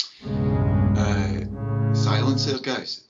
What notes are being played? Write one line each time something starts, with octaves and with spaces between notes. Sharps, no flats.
B1 E2 G2 C#3 G#3
A2 C#3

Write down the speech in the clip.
Uh, silence there, guys.